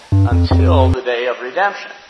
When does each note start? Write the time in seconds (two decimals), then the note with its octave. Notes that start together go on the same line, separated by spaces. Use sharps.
0.12 G2
0.31 F2
0.51 F2